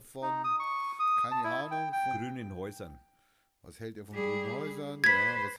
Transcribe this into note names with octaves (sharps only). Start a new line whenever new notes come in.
D#4
D#6
C#6
D#6
A5
E4
G5
G5
G3 G#4
B4 C5 G#6 B6